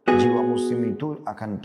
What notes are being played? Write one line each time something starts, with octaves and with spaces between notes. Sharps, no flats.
B3 F#4 G#4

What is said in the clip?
jiwa muslim itu akan